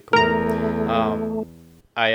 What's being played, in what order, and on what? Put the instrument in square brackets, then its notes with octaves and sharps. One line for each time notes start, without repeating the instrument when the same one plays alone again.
[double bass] E2 [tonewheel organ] A3 [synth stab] A#4 A#5